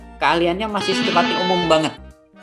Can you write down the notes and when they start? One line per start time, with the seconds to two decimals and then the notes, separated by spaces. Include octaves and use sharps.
0.81 G#4
0.92 B3
1.03 A3
1.14 B3
1.25 A4